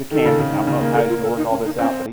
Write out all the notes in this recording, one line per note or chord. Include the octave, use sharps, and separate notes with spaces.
D#3 A4
C#3
C#3
D#3
C#3
A#3
A#3 A4
F4
A4
D#4
C#4
D#4
C4 C#4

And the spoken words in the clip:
of candy. I don't know how he's going to work all this out, but